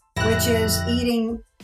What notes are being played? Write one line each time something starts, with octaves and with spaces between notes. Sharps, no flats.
A1 F2 D3 E4 G4 F#6 A#6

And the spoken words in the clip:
which is eating